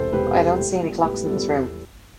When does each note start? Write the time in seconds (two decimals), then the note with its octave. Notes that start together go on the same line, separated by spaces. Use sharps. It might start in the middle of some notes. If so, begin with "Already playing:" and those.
Already playing: E1 E2 C3 A4 C5
0.13 E1 G4 B4
0.35 E2 C3 A4
0.58 A2 G4
0.81 G3 B3 F4
1.03 A2 G4 B4
1.26 G3 B3 F4 A4
1.48 E2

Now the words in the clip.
I don't see any clocks in this room.